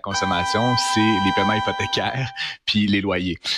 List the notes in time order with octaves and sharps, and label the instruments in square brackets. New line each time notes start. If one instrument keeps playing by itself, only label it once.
[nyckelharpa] G5 [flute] B5